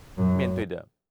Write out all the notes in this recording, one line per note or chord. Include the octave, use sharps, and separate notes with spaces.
F#2